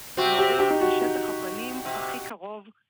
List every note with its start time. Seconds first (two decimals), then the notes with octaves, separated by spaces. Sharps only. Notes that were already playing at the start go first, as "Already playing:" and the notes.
0.17 C3 C4 F#4
0.39 G4
0.59 G4
0.71 D#4
0.81 F#4
1.02 D#4
1.85 C3 C4